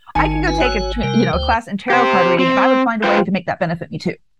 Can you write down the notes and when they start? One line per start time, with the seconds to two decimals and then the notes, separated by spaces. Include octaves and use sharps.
0.15 G#1 D#3 G#5 A5 C#7
0.48 F4 B4
0.60 F#4 C#5 E6 F#6
1.03 C3 G3 A#4
1.33 D2 C5 G5
1.90 G4 C5
2.39 C4
3.04 F4 B4 C5 G5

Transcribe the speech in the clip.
I could go take a you know a class in tarot card reading, and I would find a way to make that benefit me too.